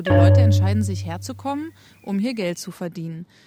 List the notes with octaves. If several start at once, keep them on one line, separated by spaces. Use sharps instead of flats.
G2 C#5